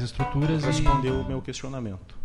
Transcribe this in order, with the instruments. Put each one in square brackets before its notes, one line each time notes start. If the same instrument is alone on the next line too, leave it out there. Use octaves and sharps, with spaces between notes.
[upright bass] D3 [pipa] B3
[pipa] D4
[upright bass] B2 [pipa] D4
[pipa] E4
[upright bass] F#2 [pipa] D4